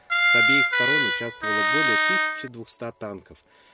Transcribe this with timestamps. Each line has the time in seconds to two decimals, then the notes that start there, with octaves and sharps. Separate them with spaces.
0.11 F5
0.73 B4
1.44 D#4